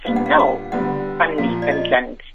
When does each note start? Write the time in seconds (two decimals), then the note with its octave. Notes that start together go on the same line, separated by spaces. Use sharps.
0.06 A#2 G3 B3 D4 F5
0.16 F#5
0.26 F5
0.39 F5
0.72 D3 G3 B3 F#5
1.38 A#2 F3 A#3 F5
1.62 D5
1.71 D#5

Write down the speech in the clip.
vertel van die kindland